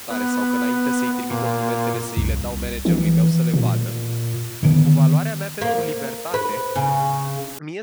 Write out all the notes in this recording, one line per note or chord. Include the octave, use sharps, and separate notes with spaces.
B3
A#2
C2
E3
A#2
D3 D#3 B3
A#3
B4
C#3